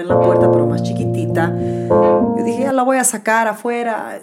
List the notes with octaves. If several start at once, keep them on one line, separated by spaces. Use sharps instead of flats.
F2 A#2
A#2
F3
A#2
F3
A#2
F2 G#2
A#3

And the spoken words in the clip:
en la puerta, pero más chiquitita. Yo dije, ya la voy a sacar afuera.